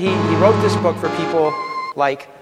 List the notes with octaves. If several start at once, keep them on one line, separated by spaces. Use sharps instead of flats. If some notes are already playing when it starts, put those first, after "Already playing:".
G#2 E3 F#3 G#3 A3
D4 F4 G#4
C6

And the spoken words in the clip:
he, he wrote this book for people like